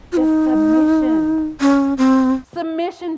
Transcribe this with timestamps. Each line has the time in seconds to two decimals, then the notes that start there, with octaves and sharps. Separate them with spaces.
0.12 F4
0.17 D#4
1.60 C#4
1.98 C4